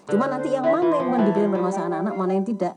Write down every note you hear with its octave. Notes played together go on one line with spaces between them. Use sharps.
D3 B4
C5
E3 E5
E3
C6
F3
G5
E3 A5
F3
G3
G5
G5
F5
G5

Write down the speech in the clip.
Cuma nanti yang mana yang diberikan pada masa anak-anak mana yang tidak.